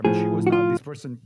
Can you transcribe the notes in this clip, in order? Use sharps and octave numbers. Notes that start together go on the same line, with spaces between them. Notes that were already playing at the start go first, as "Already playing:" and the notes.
A2 F3 G#4
F#4
F4